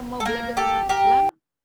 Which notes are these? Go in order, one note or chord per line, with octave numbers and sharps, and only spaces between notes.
A4
A#3 A#4
G4 A4
G4 A#4